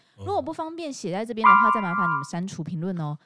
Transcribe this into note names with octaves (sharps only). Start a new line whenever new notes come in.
B5 C6 D6 F6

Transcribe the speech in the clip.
如果不方便写在这边的话，再麻烦你们删除评论哦。